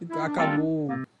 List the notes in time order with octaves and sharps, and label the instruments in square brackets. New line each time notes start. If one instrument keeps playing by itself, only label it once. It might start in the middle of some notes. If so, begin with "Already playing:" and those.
[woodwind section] E4
D4
[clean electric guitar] G3 A#3 F4 A4 [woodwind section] C4
[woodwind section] D4
[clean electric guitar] C3 [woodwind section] A#3